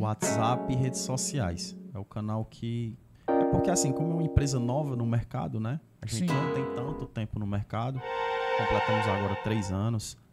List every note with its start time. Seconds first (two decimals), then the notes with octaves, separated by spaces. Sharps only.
0.22 F#3 G#3 A3 C#4
3.28 C#4 F4 A#4 D5 D#5 G5
6.28 F#2 G#3 A#3 B3 E4 E5
7.99 A#4 C5 F#5 G5 A5 A#5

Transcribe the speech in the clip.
WhatsApp e redes sociais. É o canal que. É porque, assim, como é uma empresa nova no mercado, né? A gente Sim. não tem tanto tempo no mercado. Completamos agora três anos,